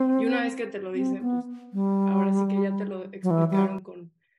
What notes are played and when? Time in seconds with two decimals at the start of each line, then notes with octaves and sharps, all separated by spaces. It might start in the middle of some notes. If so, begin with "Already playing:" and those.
Already playing: C4
0.95 C4
1.21 B3
1.73 G3
3.23 F#3
3.31 E3
3.50 G3